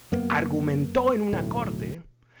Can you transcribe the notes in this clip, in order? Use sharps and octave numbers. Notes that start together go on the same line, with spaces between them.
F#2 A#3 B3
D1 B1 A2